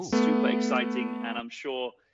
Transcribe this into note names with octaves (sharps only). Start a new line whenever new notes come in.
A3 B3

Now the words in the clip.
It's super exciting, and I'm sure